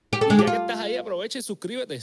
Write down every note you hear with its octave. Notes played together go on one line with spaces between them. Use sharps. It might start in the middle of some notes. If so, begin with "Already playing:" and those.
G4
A4
G#3
G4
F4